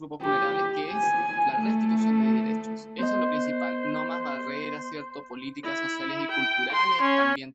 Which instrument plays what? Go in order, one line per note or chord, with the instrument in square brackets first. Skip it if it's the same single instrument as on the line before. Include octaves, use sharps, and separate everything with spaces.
[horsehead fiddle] G4
G#5
A3
[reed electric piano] B3 D#5 [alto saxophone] C5
[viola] E4
G5
C6
C#4